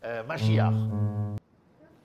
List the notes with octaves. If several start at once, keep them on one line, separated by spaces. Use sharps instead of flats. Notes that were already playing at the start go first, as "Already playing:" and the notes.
A2
G#2